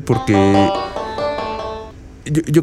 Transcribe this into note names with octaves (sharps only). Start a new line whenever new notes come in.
C4
G3
G3
F#4
A3
D4
A3
A3